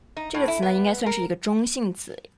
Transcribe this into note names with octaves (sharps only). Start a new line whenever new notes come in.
D#4
A2
E4
B3
A#4